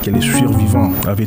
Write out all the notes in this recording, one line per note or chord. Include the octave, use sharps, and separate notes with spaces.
C#3 A#3
C#4
F#2 C4
C#4